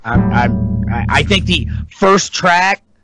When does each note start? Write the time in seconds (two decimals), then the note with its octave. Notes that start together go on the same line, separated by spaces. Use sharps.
0.14 D#1 A2 F#3 G3